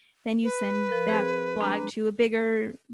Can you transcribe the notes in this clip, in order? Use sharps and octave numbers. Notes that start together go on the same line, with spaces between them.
B4
F3 A#4
C4 G#4 C5
G#3 D4 A#5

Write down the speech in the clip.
Then you send that blog to a bigger